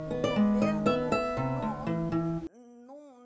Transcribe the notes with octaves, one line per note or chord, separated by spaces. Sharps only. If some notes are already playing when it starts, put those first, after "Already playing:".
Already playing: D#3
B3
D5
G#3
D#3 D#5
B3 E5
B3 E5
C3
D2
E3
E3